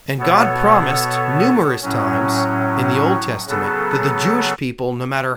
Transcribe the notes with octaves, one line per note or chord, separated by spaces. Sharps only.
B2 B3 A4 C#5
A2 F#3 C#4
C#3 F#3 B3 A4